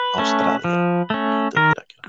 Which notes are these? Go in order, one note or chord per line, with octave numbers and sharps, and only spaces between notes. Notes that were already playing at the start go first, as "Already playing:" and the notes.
Already playing: B4
A3 C#4
F3
A3 C#4
D#3 A#4